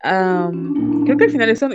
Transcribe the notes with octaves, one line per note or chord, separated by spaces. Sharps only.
G4
F#4
D#4
C#4
D4
A#2 F#3 A#3 E4
D4
C#4
D4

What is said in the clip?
am, creo que al final eso